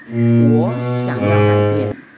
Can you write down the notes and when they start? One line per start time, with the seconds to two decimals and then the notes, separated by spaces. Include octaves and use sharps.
0.11 A#2
0.64 B2
1.19 G#2